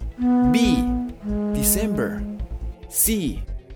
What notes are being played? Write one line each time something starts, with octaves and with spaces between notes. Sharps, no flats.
B3
G#3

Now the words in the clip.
B. December, C.